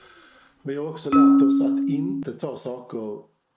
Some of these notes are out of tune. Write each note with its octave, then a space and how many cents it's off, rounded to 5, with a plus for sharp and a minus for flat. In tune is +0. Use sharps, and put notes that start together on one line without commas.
C#4 +0 E6 -30